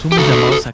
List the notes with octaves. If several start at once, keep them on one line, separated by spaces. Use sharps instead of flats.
G4
C#3 F#4 A4
A4